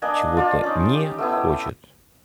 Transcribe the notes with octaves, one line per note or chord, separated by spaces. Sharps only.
A#3 D4 D#5 G#5
F4 D5 A5
C#4 D#4
G4
A3 B3 E4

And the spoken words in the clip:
чего-то не хочет,